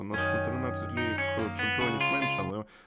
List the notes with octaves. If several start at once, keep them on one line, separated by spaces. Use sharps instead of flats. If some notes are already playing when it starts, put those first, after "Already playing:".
F#2 D#3 C#4
D#4
C#4
A#3
B3
C#2 C#3 F#4
F4
F4